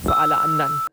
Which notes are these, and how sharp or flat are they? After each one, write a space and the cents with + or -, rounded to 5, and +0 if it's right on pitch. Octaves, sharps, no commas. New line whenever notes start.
E6 +0